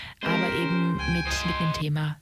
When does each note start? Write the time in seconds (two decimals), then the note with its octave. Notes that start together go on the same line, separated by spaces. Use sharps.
0.23 G#3 C4 G4 A#4 C5
0.62 C#4
0.98 C#2 G5 G#5
1.27 C5 D#5